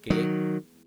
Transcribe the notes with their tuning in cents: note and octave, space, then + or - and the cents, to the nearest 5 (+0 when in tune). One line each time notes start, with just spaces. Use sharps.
D#3 -5 F#3 +0